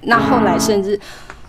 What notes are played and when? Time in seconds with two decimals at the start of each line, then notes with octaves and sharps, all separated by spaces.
0.13 C#3
0.16 A3
0.18 F2
0.21 A2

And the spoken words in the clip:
那后来甚至